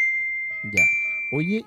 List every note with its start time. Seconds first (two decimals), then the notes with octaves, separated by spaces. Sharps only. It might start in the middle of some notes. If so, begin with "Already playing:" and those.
Already playing: C7
0.77 D7